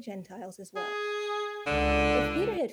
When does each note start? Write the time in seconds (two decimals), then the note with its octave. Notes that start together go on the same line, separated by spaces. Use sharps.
0.76 G#4
1.66 C#2 D3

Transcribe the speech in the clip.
Gentiles as well. If Peter had